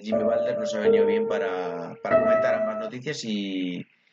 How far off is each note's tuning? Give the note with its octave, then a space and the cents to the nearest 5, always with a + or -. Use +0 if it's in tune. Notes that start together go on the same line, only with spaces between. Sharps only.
D5 +10
A#4 -40
E5 -25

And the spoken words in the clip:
Jimmy Balder nos ha venido bien para, para comentar ambas noticias y,